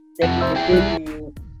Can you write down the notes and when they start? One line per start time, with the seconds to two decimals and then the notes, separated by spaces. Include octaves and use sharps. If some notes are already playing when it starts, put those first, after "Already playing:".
0.23 F2 C3 F3 F#5
0.41 C5 E5 E6
0.56 E4 G#4 G5
0.71 B1 G3 F#6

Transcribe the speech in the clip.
them to dictate to you